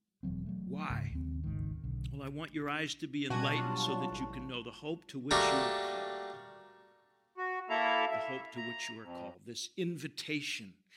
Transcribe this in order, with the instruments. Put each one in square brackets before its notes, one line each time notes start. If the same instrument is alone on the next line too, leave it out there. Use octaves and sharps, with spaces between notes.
[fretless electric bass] E1 E3 F#3 C4
F#3 A3
C#2 G#2 C#3 F#3
D#2 C4
G#1 C#2 G#2 D#3
B1 D3
[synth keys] B2 G3 [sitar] F#4 [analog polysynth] D#5 G#5 G#6 [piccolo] A5
[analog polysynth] F#3 D4 F4
A1
[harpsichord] G3 A3 A#3 D4 F#4
[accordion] F#4
A#3 E4 A4 E5 F5 A#5
E5
A#5
F2